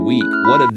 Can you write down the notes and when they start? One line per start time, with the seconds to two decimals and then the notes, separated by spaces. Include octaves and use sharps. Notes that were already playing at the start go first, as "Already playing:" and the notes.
Already playing: A3 C#4 E4 G#4
0.21 F#6
0.33 F6
0.45 B5